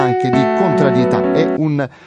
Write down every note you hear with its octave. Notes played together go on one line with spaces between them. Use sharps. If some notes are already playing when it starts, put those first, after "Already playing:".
Already playing: F#4
A3
F#3
B3
C#4